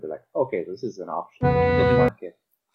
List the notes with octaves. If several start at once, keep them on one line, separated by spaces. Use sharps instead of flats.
C2 F2 C#3 B3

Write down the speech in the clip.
be like, okay, this is an option. Mhm. Bookmark it.